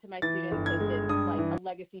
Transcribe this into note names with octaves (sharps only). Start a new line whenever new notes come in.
E3 A6
G1
G#6
G#3
G2 D#6
E3